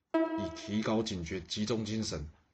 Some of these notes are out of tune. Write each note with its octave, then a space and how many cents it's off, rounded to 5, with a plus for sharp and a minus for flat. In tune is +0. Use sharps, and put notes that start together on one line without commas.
E4 -30